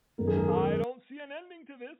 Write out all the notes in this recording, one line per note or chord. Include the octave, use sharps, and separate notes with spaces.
F#2 D#3 G#3 B3 A#4
G#4
A#4
G#4
A#4